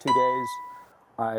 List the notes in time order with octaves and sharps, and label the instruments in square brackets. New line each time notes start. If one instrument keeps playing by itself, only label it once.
[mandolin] B5